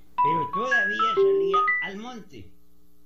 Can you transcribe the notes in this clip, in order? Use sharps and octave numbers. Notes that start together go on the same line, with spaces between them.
B5
C#6
G#6
E6
G4
D#6
B6